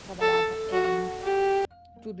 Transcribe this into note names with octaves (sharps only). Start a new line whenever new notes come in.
A4
F#4
G4